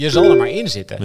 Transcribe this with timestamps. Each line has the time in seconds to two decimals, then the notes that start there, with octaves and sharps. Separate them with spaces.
0.13 F4
0.18 G4
0.24 D5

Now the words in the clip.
Je zal er maar in zitten.